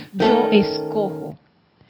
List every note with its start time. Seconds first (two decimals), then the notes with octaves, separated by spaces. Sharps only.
0.20 D#3 A3 C#4